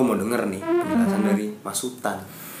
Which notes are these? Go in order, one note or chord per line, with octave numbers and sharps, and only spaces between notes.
E4
F4
D#4
A#3
G3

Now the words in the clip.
gue mau denger nih penjelasan dari Mas Sultan.